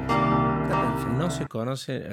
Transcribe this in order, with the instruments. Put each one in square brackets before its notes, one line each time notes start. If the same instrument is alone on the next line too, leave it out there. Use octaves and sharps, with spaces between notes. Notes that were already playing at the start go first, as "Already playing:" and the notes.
Already playing: [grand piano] C2
[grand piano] C3 D#3 [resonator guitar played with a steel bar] G3 A#3
[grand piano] C2
C3 D#3
[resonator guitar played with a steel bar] G3 A#3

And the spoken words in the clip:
asado. Está perfecto. No se conocen,